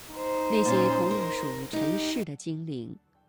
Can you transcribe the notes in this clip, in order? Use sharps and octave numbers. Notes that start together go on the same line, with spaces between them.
D#4 C5
A#2 C#4
A#4
D#4 G4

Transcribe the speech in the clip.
那些同样属于尘世的精灵，